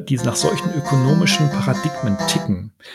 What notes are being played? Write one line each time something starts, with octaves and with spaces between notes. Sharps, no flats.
F3
A#3 F4 C5
F3
A#3 F4 C5
G3
C4 F4
G3
C4 F4
C3
E3 G3 A#3 E4